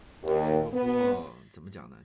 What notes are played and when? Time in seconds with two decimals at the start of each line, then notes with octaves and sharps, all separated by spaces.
0.23 D#2
0.73 B3